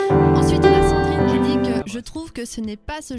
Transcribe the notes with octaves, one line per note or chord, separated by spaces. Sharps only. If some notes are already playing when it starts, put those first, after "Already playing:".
Already playing: G4
E2 D3 G3
G4
C3 G3 B3